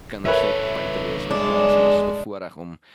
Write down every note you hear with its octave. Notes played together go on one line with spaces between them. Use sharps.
B3 A4 B4 C#5 E5
G#3 D4